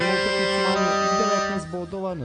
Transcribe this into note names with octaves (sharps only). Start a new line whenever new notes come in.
G3 C5
D#5